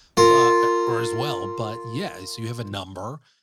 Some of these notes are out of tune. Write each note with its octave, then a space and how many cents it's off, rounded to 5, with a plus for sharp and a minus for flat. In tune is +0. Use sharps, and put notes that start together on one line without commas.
F4 +0 A#4 -25